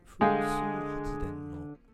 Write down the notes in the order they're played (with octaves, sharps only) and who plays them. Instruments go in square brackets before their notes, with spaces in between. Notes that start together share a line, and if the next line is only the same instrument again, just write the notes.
[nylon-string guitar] D3 F5 G5 [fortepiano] G#3